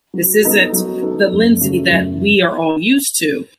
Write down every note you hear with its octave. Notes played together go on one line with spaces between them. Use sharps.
F#3
B3 D#4 A4
F#3
B3 D#4 A4
F#2
C#3 F#3 A3
F#2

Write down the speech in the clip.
This isn't the Lindsay that we are all used to.